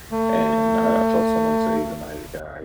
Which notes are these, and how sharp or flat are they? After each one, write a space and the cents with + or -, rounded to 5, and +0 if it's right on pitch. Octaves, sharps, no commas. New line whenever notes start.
A3 +35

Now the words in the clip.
and I saw someone say he's a nice guy.